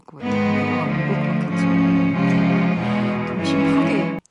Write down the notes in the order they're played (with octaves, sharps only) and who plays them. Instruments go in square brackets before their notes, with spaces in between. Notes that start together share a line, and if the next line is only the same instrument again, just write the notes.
[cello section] G#2 D#3 G#3 B3
D2 D3 F3 A3
G#2 F3 A3 C#4
C3 F3 G#3 C#4 F4
E2 B2 G#3
G2 E3 G#3 C#4